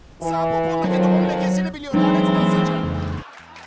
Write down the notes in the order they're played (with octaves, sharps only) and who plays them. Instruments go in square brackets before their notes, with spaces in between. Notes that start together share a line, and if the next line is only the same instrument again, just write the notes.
[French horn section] E3
[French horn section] F2 D#3 F3 [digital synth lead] F#3
[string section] E3 G#3 C4 [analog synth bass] F#3 [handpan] D4 D#4
[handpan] A#3
[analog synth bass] F2 [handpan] C#3